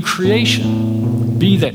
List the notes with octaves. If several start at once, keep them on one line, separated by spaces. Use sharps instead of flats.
A2 B3
A2
B2
B2